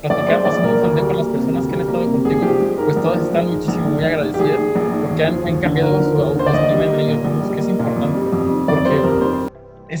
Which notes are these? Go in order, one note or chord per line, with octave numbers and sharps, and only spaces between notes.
A#1 D5
G#3 C5
A#1 D5
A#2 A#4
D2
G3
A#3
C3
D2
G3
A#3
C3
A#1 G#4
F3 G4
G#3
G#2 A#4
A#1
F3
G#3
G#2
A#1
D#3
A#1
G#2
G4
A#1 G#4
D#3
A#1
G#2
D#2
F3
D#2
D3
D#2 A#4
F3
D#2
D3 C5
D5
A#1 D#5
G3
A#3
A#2
A#1
G3
A#3
A#2
F2
G3
F2
D#3
F2 D5
G3 C5
F2 A#4
D#3 C5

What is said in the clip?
platicando, haciendo un sondeo con las personas que han estado contigo, pues todas están muchísimo, muy agradecidas porque han, han cambiado su autoestima en ellos mismos, que es importante, porque es